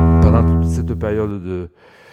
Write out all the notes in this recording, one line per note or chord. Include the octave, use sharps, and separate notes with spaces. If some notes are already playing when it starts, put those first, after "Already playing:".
Already playing: E2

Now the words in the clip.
Pendant toute cette période de